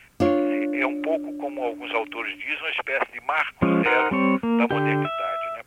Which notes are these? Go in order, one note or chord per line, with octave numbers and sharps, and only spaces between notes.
D4 F4 C#5
F3 G#3 C#4
D#4 A#4 C5 F#5 A#5
G3 C4 C#5
A#3
D3 G4
E5